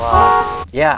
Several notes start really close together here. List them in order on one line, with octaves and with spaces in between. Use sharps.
F#4 G#4 A#4